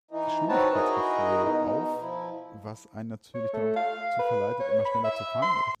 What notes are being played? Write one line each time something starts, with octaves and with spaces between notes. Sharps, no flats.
E3 D#4
C4 D#4 F#4 B4 C#5 A5
D#4 E4 F#4 G#4 A#4 D#5
B2 D#4
F3 E4
C#5
A3
F5
B4
C#5
B5
E5
C6